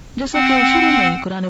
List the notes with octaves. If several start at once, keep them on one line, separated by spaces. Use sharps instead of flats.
C4 F#5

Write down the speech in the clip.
جیسا کہ شروع میں ہی قرآن